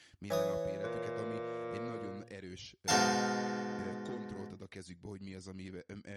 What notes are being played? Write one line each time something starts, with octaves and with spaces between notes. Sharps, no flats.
E3 C#5 C#6 D#6
A#2
G#2 B2 D#4 A#4 F5 A5